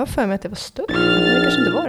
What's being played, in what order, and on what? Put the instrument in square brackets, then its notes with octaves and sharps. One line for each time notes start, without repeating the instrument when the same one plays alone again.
[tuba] A#1 [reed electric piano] D#4 F4 [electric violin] F6 A6